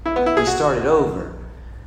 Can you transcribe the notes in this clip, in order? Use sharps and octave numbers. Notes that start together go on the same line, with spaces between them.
E4
B3
E4
G#4
F#4